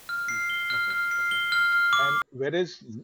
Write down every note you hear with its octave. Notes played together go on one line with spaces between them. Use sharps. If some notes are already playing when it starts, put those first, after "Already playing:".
F6
C7
G7
F6
F6
C7
G7
F6
F6
D6